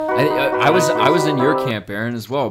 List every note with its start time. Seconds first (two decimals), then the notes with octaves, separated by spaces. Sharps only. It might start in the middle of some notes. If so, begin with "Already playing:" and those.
Already playing: D#4
0.08 F#4 B4
0.30 D#4
0.52 F#4 B4
0.74 D#4
0.95 F#4 B4
1.17 G3
1.39 C4 E4 G4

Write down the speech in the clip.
I, uh, I, I was I was in your camp, Aaron, as well.